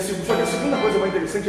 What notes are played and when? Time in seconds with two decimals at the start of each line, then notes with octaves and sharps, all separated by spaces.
0.29 E3 F3 G5
0.73 D4 C6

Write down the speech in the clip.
só que a segunda coisa mais interessante